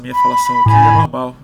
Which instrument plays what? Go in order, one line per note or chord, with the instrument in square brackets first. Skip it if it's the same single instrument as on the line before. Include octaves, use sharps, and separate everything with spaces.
[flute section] B5
[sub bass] A2 [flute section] G#5 B5